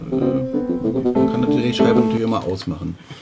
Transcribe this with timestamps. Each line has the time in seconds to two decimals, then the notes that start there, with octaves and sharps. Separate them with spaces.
0.12 C3
0.21 B2 C4
0.53 D3 B3
0.69 F2
0.84 A2
0.95 C3
1.05 B2
1.15 C3 A3
1.47 D3
1.79 C3 A3
1.95 B2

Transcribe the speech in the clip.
Äh, man kann die Drehscheibe natürlich immer ausmachen.